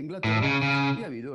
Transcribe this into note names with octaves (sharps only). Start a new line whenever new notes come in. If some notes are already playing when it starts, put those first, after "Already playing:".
A2
C#3
C#3